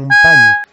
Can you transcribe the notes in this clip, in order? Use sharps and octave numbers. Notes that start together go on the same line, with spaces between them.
G#5